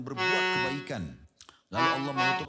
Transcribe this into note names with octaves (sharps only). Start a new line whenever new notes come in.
F#3 F#4
E3 E4
F#3 F#4